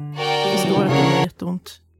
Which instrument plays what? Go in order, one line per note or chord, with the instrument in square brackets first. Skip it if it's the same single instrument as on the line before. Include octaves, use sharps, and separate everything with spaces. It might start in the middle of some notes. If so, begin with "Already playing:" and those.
Already playing: [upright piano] D3
[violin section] F#4 A#4 D5 G5
[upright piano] G3
F#3
E3
D3
[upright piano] C#3 [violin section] D4 A#4 C#5 F#5
[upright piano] D3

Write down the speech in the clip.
förstår att det gör jätteont.